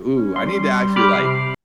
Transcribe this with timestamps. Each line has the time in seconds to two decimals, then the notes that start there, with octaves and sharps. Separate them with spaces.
0.13 C#4
0.36 G3 C6
0.96 G4 B5 D6 F6
1.13 C3 C7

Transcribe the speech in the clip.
"Ooh, I need to actually like